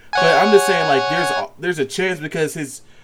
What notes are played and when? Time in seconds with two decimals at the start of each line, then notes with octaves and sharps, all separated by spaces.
0.13 C#5 F#5 G#5